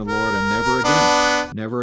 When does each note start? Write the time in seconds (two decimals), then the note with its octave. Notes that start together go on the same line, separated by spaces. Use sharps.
0.08 A#4
0.84 B3 D4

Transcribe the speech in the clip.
of the Lord, and never again, never